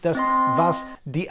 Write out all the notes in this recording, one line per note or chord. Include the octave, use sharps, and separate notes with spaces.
C4 D#5 C6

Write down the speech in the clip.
dass was die